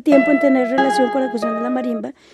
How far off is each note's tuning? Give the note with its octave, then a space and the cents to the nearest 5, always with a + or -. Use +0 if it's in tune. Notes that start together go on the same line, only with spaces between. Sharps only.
E5 +20
G#4 -5
D#5 +0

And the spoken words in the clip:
tiempo en tener relación con la cuestión de la marimba.